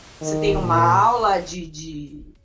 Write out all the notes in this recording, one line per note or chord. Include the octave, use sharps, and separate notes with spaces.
D#3
A#2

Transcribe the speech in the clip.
você tem uma aula de, de,